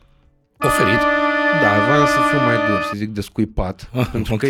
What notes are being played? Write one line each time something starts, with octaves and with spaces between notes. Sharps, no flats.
D4 D#4 D5 D#5